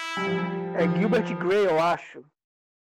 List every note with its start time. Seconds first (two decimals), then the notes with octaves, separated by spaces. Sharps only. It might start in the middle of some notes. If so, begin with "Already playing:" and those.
Already playing: E4
0.17 G3
0.27 F3
0.38 G3
0.80 F3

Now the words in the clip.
É Gilbert Grey, eu acho.